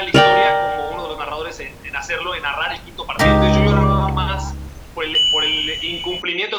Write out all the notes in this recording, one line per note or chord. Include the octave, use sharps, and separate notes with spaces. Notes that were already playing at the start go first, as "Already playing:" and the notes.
A#4 D5 G5
C#2 D#4 G4 A#4
F#7